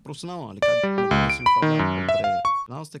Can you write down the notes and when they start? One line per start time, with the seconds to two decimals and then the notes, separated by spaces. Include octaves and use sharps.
0.62 D5
0.83 G3
0.98 G4
1.11 C#2
1.30 D7
1.46 B5
1.62 D#3
1.79 F#2
2.09 E5
2.24 F5
2.45 C#6